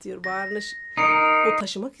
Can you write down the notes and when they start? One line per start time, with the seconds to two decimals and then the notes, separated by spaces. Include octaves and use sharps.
0.24 A#6
0.97 D#4 A#4 D#6 C7 C#7